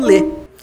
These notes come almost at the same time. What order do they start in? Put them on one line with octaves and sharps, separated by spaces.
D5 D#4 E4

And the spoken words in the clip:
ler.